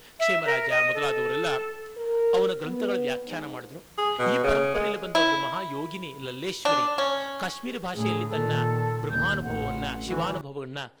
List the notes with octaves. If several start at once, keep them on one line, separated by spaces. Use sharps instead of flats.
E5
A#4
D#5
A4
A#4
B3
G#2
G#4
B2
C#3
G#3
E4
D4
C#4
A2 D3 A3 G#4
A#2 D#3 A4
D#2 G#2 G6
A1 F2 F#5
D3 E3 F#4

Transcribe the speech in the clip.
ಕ್ಷೇಮರಾಜ ಮೊದಲಾದವರೆಲ್ಲ ಅವನ ಗ್ರಂಥಗಳ ವ್ಯಾಖ್ಯಾನ ಮಾಡಿದ್ರು. ಈ ಪರಂಪರೆಯಲ್ಲಿ ಬಂದ ಒಬ್ಬ ಮಹಾಯೋಗಿನಿ ಲಲ್ಲೇಶ್ವರಿ ಕಾಶ್ಮೀರ ಭಾಷೆಯಲ್ಲಿ ತನ್ನ ಬ್ರಹ್ಮಾನುಭವವನ್ನ, ಶಿವಾನುಭವವನ್ನ